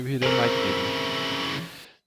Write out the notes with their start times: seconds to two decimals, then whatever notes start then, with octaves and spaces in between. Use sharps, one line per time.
0.22 C#3 E3 C4 A#4